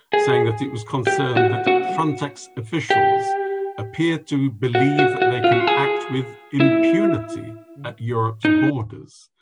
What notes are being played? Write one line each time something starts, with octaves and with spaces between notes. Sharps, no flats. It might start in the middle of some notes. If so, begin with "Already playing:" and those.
G#4
G4
F#4
F#4
G4
F#4
F#4
F#4
F4
F#4
F4
G#4
E4
D#4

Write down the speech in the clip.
saying that it was concerned that Frontex officials appear to believe that they can act with impunity mm. at Europe's borders.